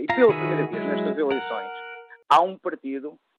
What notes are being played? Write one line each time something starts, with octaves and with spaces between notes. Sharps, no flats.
F4 F5 A#5
D#3 F#4 G#4 B4 E5
F#3 G#3 E4
A#4 F#5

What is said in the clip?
E pela primeira vez nestas eleições há um partido